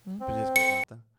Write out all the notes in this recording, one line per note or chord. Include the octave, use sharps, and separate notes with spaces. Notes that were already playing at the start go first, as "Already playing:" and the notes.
C4
C#7